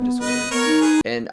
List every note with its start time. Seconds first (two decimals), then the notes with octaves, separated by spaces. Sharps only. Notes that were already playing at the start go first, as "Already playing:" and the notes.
Already playing: B3
0.20 B4 D#5
0.50 B3 A#4 C#5
0.65 D#4
0.81 G#4 B4